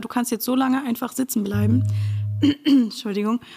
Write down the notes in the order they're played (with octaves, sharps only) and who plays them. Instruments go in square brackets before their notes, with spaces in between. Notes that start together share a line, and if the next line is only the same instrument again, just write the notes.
[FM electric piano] G#2